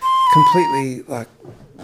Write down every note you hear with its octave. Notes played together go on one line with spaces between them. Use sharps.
C6
B5
A#5